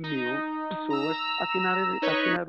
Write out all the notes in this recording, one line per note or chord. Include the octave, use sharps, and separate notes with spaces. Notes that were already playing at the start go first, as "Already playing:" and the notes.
D#4
A#5 E6
D#4 B4 C#5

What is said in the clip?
mil pessoas a assinar, a assinar